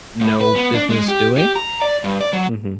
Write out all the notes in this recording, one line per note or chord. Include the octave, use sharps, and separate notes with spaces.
A2
B4
B3
D4
G#3
G4
G4
A#5
D5
G2
D5
F#3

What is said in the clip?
no business doing Mm-hmm.